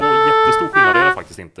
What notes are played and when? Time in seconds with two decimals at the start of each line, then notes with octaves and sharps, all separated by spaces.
0.02 A4
0.74 G4
0.84 F#4
0.94 F4
1.02 F#4